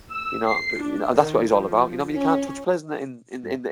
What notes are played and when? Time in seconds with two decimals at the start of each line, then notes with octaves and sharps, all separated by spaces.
0.13 E6
0.46 C7
0.81 D4
1.14 D#3
1.48 F3
2.17 C#4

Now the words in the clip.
You know, but you know that's what he's all about. You know, what I mean, you can't touch players in the in, in, in, the,